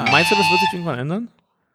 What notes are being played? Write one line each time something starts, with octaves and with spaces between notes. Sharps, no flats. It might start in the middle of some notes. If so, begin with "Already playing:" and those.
G5 A5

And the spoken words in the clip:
ja, meinst du, das wird sich irgendwann ändern?